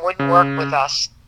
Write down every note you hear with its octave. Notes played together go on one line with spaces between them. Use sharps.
C#3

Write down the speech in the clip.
wouldn't work with us